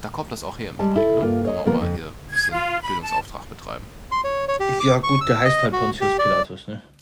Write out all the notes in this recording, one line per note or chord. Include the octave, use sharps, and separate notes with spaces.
G3 G#3 A5
E4 A4
G2 A#3 F4
C#5 D#5
C#3 F3 A#3 B3 A#4
F2
G#6
F4
B5
A5
C6
C#5
C#5
G4
D6
C#6
E6
D#5
F#4
G4
D5